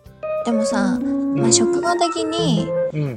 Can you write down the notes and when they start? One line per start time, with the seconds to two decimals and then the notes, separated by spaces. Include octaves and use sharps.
0.23 D#5
0.52 C#5
0.72 B3
1.01 C#4
1.38 F4
1.83 A#5
2.03 E6
2.18 A4
2.39 E3
2.57 C5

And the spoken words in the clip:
でもさ、まあ、職場的に、うん。